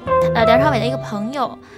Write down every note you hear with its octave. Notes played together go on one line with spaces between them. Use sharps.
E2 C5
E3
E2 E5
C#3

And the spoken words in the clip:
呃梁朝伟的一个朋友，